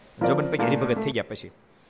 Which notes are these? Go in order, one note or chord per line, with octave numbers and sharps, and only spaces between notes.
F3 C4 F4 A#4 D5
A#2 A3 D4 F4 A#4
A3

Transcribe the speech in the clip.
જોબન પૈકી હરિભગત થઈ ગયા પછી.